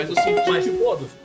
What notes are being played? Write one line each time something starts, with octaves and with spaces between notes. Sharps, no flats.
F5
G#4
F5
F#4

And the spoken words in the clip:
Mas eu senti Mas que. todos.